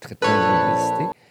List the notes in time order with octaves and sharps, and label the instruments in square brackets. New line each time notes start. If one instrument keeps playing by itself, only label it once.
[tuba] A#1 [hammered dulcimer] A4 [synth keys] B4 C#5